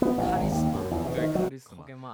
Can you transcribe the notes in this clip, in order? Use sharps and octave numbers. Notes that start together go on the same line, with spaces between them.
B3
A1
G#1
D#2
F#2
E2
B2
D#3
F#3